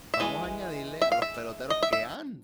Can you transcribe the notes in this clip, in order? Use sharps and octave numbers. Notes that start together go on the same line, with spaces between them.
E5
E3 G#3
E5
F5
E5
D#5
E5
E5